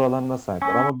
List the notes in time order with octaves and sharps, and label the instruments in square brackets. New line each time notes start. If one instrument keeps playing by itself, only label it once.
[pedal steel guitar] C#4 [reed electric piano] G#5 C#6 [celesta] E6